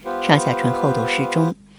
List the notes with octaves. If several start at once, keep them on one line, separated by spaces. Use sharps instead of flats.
B3 F4 G4 B4 C5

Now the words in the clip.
上下唇厚度适中，